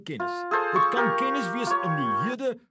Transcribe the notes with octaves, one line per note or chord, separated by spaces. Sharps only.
F4
G#4 A4 C5
C#6
G4 A#4
F4 C#5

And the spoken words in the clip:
kennis. Dit kan kennis wees in die hede